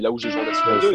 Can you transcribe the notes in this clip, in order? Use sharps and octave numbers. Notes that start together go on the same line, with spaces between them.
D4
D#4
E4
F#4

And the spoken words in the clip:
là où j'ai joué en National 2.